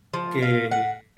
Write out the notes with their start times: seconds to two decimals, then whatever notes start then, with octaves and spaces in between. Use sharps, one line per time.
0.14 F3
0.42 F5
0.71 F#5